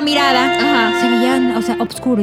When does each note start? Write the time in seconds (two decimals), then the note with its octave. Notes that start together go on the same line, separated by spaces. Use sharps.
0.12 F4 F5 A#5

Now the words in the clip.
mirada, Ajá. se veía, o sea, oscuro.